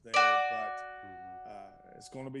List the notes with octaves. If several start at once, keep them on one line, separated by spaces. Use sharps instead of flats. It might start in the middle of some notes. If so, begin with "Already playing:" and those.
F#4 D5